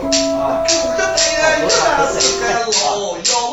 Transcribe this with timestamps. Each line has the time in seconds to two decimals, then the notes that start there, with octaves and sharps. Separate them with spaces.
0.02 C#4 E4
0.43 F5
0.85 D5
1.27 D5
1.67 D4 D5
1.88 E4
2.09 F4 G4
2.30 F4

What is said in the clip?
啊狗日的呀，一般是个老妖